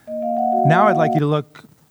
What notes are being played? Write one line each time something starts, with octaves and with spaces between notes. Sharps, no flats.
A#3 D#5
A#3 F5
A#3 F#5
F#4 F5
A#3
A#3
A#3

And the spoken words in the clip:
Now I'd like you to look